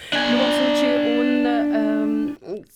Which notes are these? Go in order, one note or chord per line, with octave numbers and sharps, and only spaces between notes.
D4 G#5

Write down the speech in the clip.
В любом случае, он э,